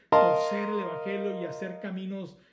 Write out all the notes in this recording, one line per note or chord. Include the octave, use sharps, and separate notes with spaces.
A#4 D#5 F5 A5 A#5 C6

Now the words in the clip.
torcer el evangelio y hacer caminos